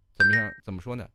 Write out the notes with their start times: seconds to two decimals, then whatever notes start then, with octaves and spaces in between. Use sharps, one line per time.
0.20 G6
0.33 A#6